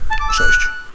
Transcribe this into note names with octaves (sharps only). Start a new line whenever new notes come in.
A5
D6
E6
F#6